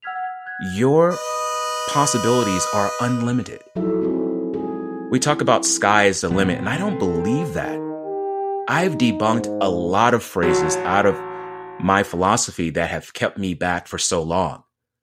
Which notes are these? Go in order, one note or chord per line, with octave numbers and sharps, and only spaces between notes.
F#5 E6 F6 G#6 B6 F7
F#6 G#6
B4 D#5
F3 F#3 D#4 E4 A4 E5
C4 G#4 A4
G#4
E4
A#2 F3 F#3 B3 C4
A4
D#3
G4
D#4
G#2
A1 F#3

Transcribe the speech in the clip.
your possibilities are unlimited. We talk about sky is the limit, and I don't believe that. I've debunked a lot of phrases out of my philosophy that have kept me back for so long.